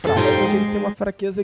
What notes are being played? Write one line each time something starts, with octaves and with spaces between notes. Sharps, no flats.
F#2 A4
A#2 G3 D#4 C5 G5
G#3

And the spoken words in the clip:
frágil. onde ele tem uma fraqueza